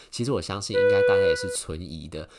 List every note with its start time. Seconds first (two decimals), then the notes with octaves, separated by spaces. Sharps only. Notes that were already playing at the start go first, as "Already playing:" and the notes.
0.73 B4